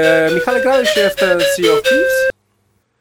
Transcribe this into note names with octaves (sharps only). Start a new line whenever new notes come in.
C5
B4
C5
C#5
D#5
D5
C#5
C#5
A4
C5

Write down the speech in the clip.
Michale, grałeś w ten Sea of Thieves?